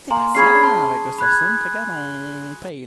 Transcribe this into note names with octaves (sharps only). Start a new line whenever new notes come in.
A#3 G#5 A#5 C6
C#4 G#4 B5 G#6 C7
A5 C6
B5 F#6 G#6